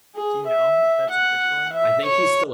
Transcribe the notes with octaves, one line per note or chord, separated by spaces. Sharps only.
G#4
E5
F#5
E5
C#5